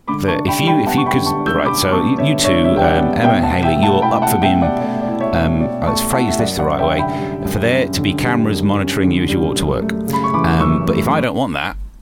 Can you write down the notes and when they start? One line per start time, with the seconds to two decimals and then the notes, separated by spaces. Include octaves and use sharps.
0.07 D3 B5 D6
0.28 A5 C#6
0.34 D4
0.47 G5 B5
0.61 G3
0.67 G5 B5
0.86 B3 F#5 A5
0.97 C#6
1.06 G5 B5
1.13 D3
1.26 A5 C#6
1.39 D4
1.46 E6 G6
1.66 G3 B5 D6
1.91 B3 A5 C#6
2.18 D3 C#5 E5
2.44 D4 C#5 E5
2.64 C#5 E5
2.71 G3
2.76 G5
2.84 D5 F#5
2.97 B3
3.24 B2 E5 G5
3.43 F#5 A5
3.50 B2
3.63 E5 G5
3.76 A3
3.83 F#5 A5
4.02 E4 G5 B5
4.22 F#5 A5
4.29 B2
4.42 E5 G5
4.54 B2
4.62 D5 F#5
4.81 A3 D5
5.01 D5
5.08 E4
5.20 C#5 E5
5.34 B2
5.40 C#5
5.60 B2 D5
5.87 A3 A5 C#6
6.13 E4 F#5 A5
6.28 E5
6.39 F#2 D5 F#5
6.59 D5 F#5
6.66 C#4
6.79 E5 G5
6.92 D3
6.99 G5 B5
7.18 G3
7.44 F#2
7.71 C#4
7.97 D3
8.23 G3
8.50 F#2
8.76 C#4
9.03 D3
9.29 G3
9.55 F#2
9.81 A3
10.07 C#3
10.13 B5
10.24 C#6
10.34 E3 B5 D6
10.60 F#2 C#6 E6
10.87 A3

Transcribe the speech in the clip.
That if you if you because right, so you, you two, um, Emma and Haley, you're up for being. Um, uh, let's phrase this the right way. For there to be cameras monitoring you as you walk to work. Um, but if I don't want that,